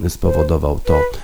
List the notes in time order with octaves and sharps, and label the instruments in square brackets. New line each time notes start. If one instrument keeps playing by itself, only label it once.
[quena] C5
B4